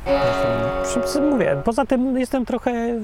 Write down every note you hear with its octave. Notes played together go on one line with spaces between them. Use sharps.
F#2 C#3 F#3